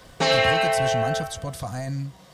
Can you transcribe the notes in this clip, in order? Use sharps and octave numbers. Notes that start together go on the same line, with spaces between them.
A3 C4